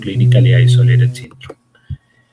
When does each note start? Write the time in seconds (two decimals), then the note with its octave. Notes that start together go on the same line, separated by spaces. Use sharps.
0.15 B2